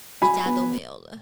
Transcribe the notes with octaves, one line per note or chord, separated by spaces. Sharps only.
F#3 G#5 B5
B3